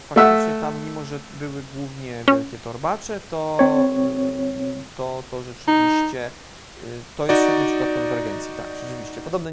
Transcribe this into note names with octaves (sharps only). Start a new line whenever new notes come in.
A3 E5 F#5
C#4
C4 C#5
D#4
D#4 F#4 D5